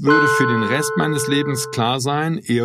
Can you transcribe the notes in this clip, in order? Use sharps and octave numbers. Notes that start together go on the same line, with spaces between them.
A4 C6 F#6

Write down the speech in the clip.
würde für den Rest meines Lebens klar sein, er